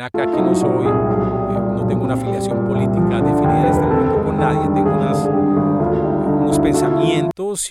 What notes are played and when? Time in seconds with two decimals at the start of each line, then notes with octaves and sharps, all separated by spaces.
0.14 A3 F4
0.33 D#4
0.38 F#3 E4
0.61 A#2 F#4
0.85 C2 G#4
1.09 B1 G#4
1.33 G3
1.55 A#2
1.79 B1
2.03 C4
2.26 G3
2.51 A#2
2.74 C2
2.97 F3
3.21 D3
3.44 D#2
3.64 F1 B4
3.78 A#4
3.91 C4 A4
4.16 G#3
4.38 D#3 A4
4.63 G2
4.76 G4
4.86 G#1 G#4
5.09 D3
5.25 G#4
5.32 G2 G4
5.57 G#1
5.79 D2 F4
6.04 G3 D#4
6.26 D3 D#4
6.50 D2 E4
6.74 A3 F#4
6.82 F4
6.91 E4
6.98 E3 F4